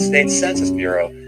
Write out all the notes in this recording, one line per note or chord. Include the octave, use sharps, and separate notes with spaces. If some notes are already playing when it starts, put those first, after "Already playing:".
Already playing: G3
C#4
F#2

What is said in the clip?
States Census Bureau,